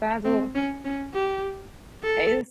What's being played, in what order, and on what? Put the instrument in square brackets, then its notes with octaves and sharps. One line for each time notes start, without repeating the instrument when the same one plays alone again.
[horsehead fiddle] C4
C#4
C#4
G4
A4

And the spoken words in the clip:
war so, ey, es